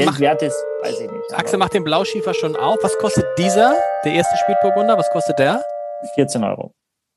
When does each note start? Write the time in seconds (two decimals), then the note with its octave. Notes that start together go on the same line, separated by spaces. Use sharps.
0.21 A#4 D5
0.50 A4 C5
0.80 A#4
1.09 A#4
1.39 A#4
1.67 A#4
1.96 A4
2.26 A#4
2.55 A4 C5
2.84 C5 D#5
3.13 C5 D#5
3.43 D5 F5
3.72 D#5 G5
4.16 G5
4.25 F5
4.33 D#5
4.42 D5 F5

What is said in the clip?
Geld macht- wert ist, weiß ich nicht. Axel aber macht den Blauschiefer schon auf. Was kostet dieser, der erste Spätburgunder? Was kostet der? 14 Euro.